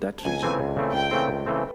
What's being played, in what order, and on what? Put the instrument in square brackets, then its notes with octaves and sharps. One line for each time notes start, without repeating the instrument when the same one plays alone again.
[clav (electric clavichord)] C#2 [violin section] G#5
[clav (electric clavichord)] C#3 E3 A3 C4
C#2
C#3 E3 A3 C4
[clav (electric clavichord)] C#2 [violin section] G5
[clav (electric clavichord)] C#3 E3 A3 C4
C#2
C#3 E3 A3 C4